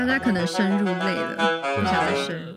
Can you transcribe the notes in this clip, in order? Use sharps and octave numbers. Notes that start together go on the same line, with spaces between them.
F#3
F#3
E3
F#3
E3
F#3
E3
E3
E3
C#3
F#3
E3
D#3
C#3